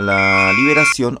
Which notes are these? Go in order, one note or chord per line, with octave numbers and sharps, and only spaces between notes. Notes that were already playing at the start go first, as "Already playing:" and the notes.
Already playing: F6
C#7
C7 D7
C#6
D#7
D7 E7
F6 D7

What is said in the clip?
la liberación